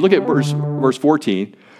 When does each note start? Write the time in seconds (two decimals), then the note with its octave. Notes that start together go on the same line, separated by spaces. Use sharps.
0.08 F#3
0.16 G3
0.25 B3
0.33 D3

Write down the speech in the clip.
Look at verse, verse 14.